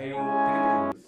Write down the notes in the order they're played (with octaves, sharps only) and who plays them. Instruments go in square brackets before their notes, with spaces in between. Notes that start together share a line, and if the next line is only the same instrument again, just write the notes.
[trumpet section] G#3 C#4 E4 G#5